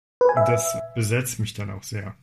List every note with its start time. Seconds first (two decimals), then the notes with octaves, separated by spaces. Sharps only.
0.21 B4
0.29 G#5
0.37 E5